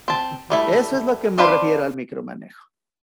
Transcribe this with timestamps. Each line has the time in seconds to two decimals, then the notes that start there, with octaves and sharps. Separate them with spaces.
0.08 C4 A5
0.50 G3 A3 E4
1.38 C4 D4 F4 F5 B5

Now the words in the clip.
Eso es lo que me refiero al micromanejo.